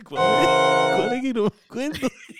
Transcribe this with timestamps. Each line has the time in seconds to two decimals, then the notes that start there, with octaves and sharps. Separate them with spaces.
0.17 C#3 E3 A#4 C5 F#5 C6